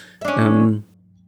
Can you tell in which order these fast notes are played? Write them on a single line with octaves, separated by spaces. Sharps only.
E5 D4 C#4